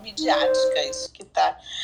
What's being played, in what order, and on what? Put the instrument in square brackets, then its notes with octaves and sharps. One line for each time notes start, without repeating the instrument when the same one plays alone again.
[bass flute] D#4
D5
C5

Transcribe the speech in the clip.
midiática, isso que está